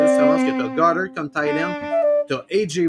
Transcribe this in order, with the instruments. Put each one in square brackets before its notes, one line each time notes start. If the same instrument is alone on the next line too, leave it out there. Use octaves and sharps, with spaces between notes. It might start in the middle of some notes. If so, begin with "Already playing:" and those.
Already playing: [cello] C4 [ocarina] D5
[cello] D4
[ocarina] E5
D5